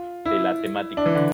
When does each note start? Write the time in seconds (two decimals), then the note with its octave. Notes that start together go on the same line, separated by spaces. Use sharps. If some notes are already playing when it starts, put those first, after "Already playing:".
Already playing: F4
0.25 E4
0.97 D4
1.06 E3
1.15 D3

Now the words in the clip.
de, la temática.